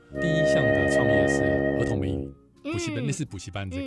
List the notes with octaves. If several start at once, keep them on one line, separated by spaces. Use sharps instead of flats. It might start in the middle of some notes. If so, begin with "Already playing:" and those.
C#2 D#5